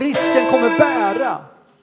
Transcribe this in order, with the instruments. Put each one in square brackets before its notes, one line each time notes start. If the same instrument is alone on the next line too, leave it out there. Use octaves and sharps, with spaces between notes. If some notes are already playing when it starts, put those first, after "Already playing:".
[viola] E4 [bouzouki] C5 E5 A5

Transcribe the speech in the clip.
risken kommer bära